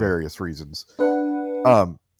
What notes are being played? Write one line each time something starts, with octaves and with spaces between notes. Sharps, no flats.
D4 B4 F#5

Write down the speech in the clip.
various reasons. Um,